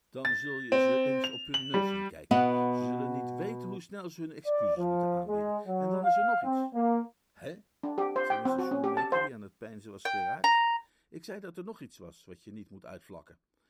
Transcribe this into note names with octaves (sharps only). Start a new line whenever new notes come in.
A6
C4
F7
F#7
G3
B2 B3 D#5 F#5
D5
F3
G#3
F#3
F5
C4
A#3
D4
G4
C5
G5
C4
F#4
C#4
G4
A5
C5
G5
A#5